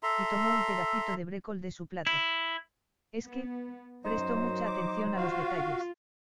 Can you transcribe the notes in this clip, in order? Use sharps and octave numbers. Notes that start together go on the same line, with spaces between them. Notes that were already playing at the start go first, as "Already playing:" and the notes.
A4 E5 A#5 C6
E4
B3
F#2 F#3 D#4 C5
D6
F4 F#4 F5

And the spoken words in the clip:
y tomó un pedacito de brécol de su plato. Es que, prestó mucha atención a los detalles.